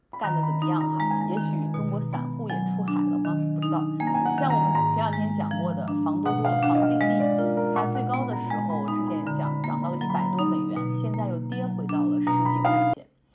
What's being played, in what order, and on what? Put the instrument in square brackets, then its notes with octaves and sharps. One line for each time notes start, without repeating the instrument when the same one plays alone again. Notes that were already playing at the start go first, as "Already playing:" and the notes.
[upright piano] B5
[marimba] D#3 [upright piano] A#5
[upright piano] B5
[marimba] D#4 [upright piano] A#5
[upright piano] A#5
[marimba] G#3 [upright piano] A#5
[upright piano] G#5
A#5
[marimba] D#3
B2
B3
[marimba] F#3 [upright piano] G#5
[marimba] D4
D#3
D#4
[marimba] A#3 [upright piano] G#5
[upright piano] A#5
G#5
F#5
[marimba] D#3
[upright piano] A#5
[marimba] G#2 [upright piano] A#5
[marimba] G#3
F3
D4
[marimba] B2 [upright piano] F#5
[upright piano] F5
[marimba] D4 [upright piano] F#5
[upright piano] D#5
F5
[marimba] G#3 [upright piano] D#5
[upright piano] D5
[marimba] F4 [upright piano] A#4
[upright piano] A#4
[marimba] A#2 [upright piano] F#5
[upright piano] F#5
[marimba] B3 [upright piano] B5
[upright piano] A#5
[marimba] G#3 [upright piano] G#5
[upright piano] B5
[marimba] D#4 [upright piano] B5
[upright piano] B5
[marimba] D3 [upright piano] A#5
[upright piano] B5
[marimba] A#3 [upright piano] A#5
[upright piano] B5
[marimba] F#3 [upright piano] A#5
[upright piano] B5
A#5
[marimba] D#4
B2
A#3
F#3
D4
[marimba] B2 [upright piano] A#5
[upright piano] B5
[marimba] D#4 [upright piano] F5